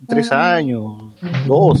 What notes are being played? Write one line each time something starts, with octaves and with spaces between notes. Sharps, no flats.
A#3
F3
C3
C#3
D#3